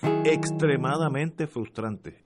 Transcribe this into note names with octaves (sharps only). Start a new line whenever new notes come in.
D#3 F#3 E4 G#4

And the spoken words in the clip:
Extremadamente frustrante.